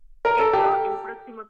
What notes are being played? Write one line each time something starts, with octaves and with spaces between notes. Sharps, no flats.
A#4
A4
G4